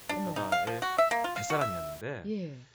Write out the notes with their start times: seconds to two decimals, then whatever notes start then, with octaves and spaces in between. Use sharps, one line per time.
0.09 D4
0.36 D#4
0.52 F5
0.67 F3
0.82 F#4
0.98 E5
1.11 A#3
1.24 F4
1.36 F5
1.50 F#4
1.61 E5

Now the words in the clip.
이 어머. 바다의 뱃사람이었는데 예.